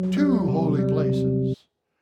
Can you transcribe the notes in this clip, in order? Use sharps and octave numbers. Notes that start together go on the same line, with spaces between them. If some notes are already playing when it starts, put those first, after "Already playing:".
Already playing: F#3
G3
C3
G3
C3